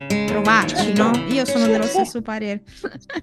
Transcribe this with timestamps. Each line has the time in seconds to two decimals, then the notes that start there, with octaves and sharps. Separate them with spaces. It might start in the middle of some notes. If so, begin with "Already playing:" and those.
Already playing: C#3
0.10 G#3
0.28 D#2
0.45 E3
0.62 D#2
0.79 G#3
0.96 C#3
1.14 E3
1.31 D#2
1.48 C#4
1.65 E3
1.82 F#4